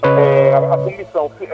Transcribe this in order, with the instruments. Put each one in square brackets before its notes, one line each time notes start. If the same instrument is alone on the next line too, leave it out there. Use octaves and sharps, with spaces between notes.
[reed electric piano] C#3 B4 C#5 D#5